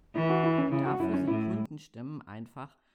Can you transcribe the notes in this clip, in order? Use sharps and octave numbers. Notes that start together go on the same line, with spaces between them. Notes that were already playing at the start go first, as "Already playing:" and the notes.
E3 E4
F#4
E4
C#4
C#3 E4
F#4
F#2 E4
C#4
A2 E4